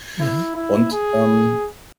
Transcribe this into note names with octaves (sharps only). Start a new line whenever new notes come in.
E4
E4
G#4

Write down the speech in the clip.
Mhm. Und ähm,